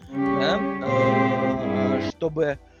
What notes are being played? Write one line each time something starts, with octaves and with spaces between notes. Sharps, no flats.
C#3 G3 C#4 G4 C#5
A#2 G#3 C4 G4 C5
G2 G3 C4 E4 G#4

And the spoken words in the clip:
да, э, чтобы